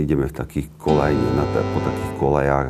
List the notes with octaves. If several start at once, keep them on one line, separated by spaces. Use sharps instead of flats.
G1 A2 C3 D#3 A3 B3 C4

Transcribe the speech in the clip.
ideme v takých kolaj, po takých kolajách